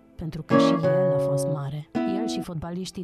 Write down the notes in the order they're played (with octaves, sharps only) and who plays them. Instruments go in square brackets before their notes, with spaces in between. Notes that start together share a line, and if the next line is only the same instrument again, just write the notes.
[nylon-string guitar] E3 A#3 C#4 C#5 D5
C#3 F#4
B3 E4